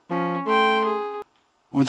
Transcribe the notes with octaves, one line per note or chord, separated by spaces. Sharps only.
F3 C#4
A3 G5 C6
G#4